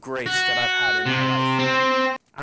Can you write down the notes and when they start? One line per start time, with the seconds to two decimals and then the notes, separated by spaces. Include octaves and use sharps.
0.26 F#4
1.06 C3
1.59 C4